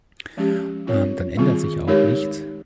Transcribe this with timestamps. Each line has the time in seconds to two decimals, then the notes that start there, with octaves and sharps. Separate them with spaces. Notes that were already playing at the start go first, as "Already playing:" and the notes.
0.37 F3 G#3 C#4 G4
0.87 C4 F4 A#4 C#5
1.37 D#3 G3 C4 F4 G#4
1.87 G#3 D#4 G4 A#4 C#5